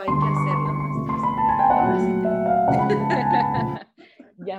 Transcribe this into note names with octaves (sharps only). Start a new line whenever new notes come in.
D3 G3 C6
C#6
C#6
C#6
C6
C6
C3 F3 A3
C6
B5
A5
G#5
G5
F#5
A#2 F#3 A3
E5
F5
C#3 F3 G#3 F#5
B5
A5
G#5
A5
B5
C#3 F3 A3